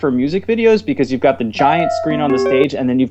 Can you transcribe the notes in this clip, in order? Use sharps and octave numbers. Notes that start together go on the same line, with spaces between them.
F5
E5
B3
G4
C#5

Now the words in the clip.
for music videos because you've got the giant screen on the stage, and then you've